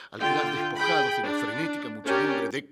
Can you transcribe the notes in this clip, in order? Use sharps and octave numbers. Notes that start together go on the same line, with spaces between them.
D3 F4 G5
G#4 G5 B5
D4
C#4 D4 G4 A#4